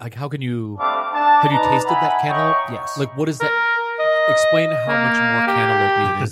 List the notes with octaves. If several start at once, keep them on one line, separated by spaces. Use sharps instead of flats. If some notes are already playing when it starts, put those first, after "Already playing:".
G3 A3 C4 D4 F5 D6
D4 A5
D#4 B4 A#5
E4 F#5 G#5 B5
C#5 D#5 E5 G5 A#5 C#6
A#4
D#5
A#3
G4